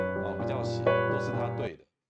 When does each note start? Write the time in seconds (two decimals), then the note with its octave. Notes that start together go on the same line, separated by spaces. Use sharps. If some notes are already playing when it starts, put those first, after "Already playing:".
Already playing: F#2 B4 C#5
0.16 G3
0.39 A#2
0.63 A#2
0.86 G3 B4 C#5
1.09 G3
1.33 A#2